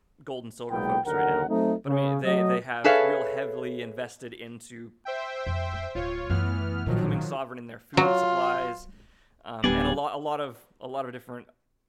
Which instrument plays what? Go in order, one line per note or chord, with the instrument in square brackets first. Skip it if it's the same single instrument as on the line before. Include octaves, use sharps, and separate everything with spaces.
[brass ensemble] B1 A#2 G#3 A#3 B3 G5
F#1 D#2 D3 A#4 F#5
F#3 A3 C4 D#4
C#3
F#3 A3 D#5
[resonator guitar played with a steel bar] G#4 A4 B4 C#5 E5 F5
[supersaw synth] C5 E5 G5
[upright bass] F2
[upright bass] D1 [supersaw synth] F4 C#5
[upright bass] F#2 A3 [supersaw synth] E3 B3 F6
[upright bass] A1 A#2 [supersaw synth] D#3 F3 F#3
[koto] F#3 [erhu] F4
[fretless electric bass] D1 B3 [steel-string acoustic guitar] G3 D4 C5 [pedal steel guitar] D5 G#5